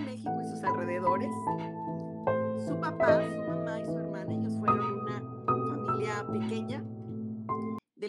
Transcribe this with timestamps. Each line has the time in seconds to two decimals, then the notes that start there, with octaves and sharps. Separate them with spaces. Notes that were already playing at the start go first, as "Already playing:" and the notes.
Already playing: A2
0.26 E3 F#5
0.66 A2 B5
1.06 A2 B5
1.47 E3 A5
1.87 E3
2.27 A2 C5
2.67 E3
3.00 E5
3.08 E3 D#5
3.47 E3
3.88 E3
4.28 A2
4.68 B2 D#6
5.08 B2
5.48 B2 D#6
5.88 B2 E6
6.28 A2
6.69 A2
7.09 A2
7.49 A2 C6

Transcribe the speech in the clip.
México y sus alrededores. Su papá, su mamá y su hermana, ellos fueron una familia pequeña, de